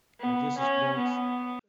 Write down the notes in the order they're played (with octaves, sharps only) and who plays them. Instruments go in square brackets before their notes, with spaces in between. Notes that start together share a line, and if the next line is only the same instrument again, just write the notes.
[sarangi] B3
C#4
B3